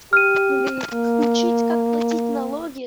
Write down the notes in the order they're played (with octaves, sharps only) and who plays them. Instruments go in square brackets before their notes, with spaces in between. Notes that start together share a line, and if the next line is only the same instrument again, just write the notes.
[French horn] G4 [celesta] F6 D#7
[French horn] A#3